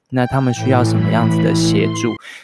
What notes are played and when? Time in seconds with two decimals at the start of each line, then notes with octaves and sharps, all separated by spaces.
0.16 G5
0.54 A2 E3
0.92 B5
1.67 C6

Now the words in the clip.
那他们需要什么样子的协助？